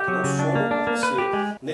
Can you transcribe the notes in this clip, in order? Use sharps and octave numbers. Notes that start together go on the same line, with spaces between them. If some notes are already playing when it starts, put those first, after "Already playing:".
Already playing: G4
F#3
C#3
D4
A#3
D4
A#3
B4
G4
G#3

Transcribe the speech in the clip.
que não somam com você. Né?